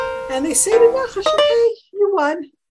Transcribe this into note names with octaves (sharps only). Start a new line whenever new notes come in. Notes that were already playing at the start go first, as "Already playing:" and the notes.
Already playing: A#4 C5
E3 G3 B3
D#5
D5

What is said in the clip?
And they say to Nachash, okay, you won.